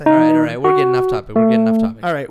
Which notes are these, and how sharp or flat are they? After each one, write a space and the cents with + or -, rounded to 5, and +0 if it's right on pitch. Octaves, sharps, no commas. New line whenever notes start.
D#4 +5
F#4 +15
A3 +25